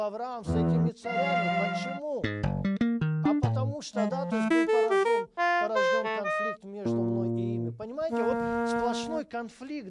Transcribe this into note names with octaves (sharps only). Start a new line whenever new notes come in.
E2 E3
F3 G3 F5
G#2
F#1
G3
A#3
D#3
D4
A2
G#3
F3
A3
E4
A4
G4
A#4
F4
C5
A3
D#5
A#2
A#3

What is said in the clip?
Авраам, с этими царями. Почему? А потому что, да, то есть был поражен порожден конфликт между мной и ими. Понимаете, вот сплошной конфликт,